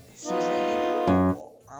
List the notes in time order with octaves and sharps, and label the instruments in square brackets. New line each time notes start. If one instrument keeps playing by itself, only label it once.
[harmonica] B3 D#4 F4
[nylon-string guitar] F#2